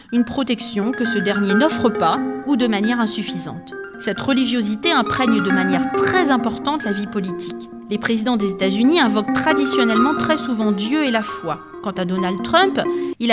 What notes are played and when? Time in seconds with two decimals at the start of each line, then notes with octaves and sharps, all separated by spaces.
0.09 G6
0.16 A#3 G#6
0.38 A#3
0.60 A#3
0.83 G#4
0.93 G#6
1.05 A#3 G6
1.20 G#6
1.28 G#4
1.36 F6
1.49 G#4 G6
1.72 A#3
1.95 G#4
2.17 C4
2.39 C4
2.61 F4
2.83 C4 G#6
3.06 F4
3.28 C4
3.50 C4
3.72 G4 G6
3.84 F6
3.94 A#3 G6
4.05 G6
4.16 A#3 F6
4.39 C#4
4.62 C#4
4.84 G#4
5.06 G#4 D#6
5.16 C#6
5.27 C#4 F6
5.39 F6
5.50 C4 G#6
5.73 C4
5.94 G4
6.18 C4
6.40 A#3
6.62 D#4
6.80 G#6
6.83 G#4 G6
7.06 A#3
7.28 F4
7.51 A#3
7.72 A#3
7.95 A#3
8.17 C4
8.40 G4
8.62 C4
8.84 C4
9.06 C4
9.28 C4
9.50 G4 F6
9.65 F6
9.73 G4
9.80 F6
9.90 F6
9.95 F4 D#6
10.17 A#3
10.40 A#3
10.62 G#4
10.85 D#4
11.06 A#3 G6
11.14 F6
11.22 D#6
11.28 G4 C#6
11.52 D#4
11.74 F4
11.96 F4
12.17 F4 C6
12.39 A#3
12.62 C#4
12.85 F4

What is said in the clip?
une protection que ce dernier n'offre pas ou de manière insuffisante. Cette religiosité imprègne de manière très importante la vie politique. Les présidents des États-Unis invoquent traditionnellement très souvent Dieu et la foi. Quant à Donald Trump, il